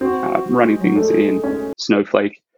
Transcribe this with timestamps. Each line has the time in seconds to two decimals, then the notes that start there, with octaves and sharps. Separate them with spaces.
0.01 C4 F#4
0.48 F#4
0.64 G#3
0.79 F#3
0.96 G#3 A3
1.44 C#4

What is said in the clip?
uh, running things in Snowflake